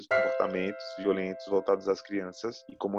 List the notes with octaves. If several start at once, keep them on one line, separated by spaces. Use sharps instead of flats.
C5 E5 F6 B6 C7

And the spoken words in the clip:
os comportamentos violentos voltados às crianças e como